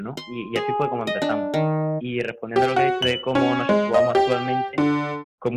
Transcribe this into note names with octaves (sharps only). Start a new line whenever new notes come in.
C6
G#4
D#5
D4
D#3
G4
F#4
F#7
C#4
G#3
D#5
G4
D3